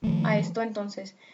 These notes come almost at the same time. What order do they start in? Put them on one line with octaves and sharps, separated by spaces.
A3 F3 D#3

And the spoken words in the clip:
a esto, entonces